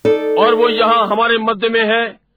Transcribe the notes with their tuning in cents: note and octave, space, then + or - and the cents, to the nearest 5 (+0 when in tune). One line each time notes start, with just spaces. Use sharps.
D#4 +0 A4 +0 D5 +0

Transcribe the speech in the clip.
और वो यहाँ हमारे मध्य में है